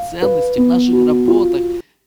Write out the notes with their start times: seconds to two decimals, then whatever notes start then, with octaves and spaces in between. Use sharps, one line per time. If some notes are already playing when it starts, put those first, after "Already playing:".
Already playing: F5
0.22 B4
0.57 B3
0.93 F#4
1.28 F4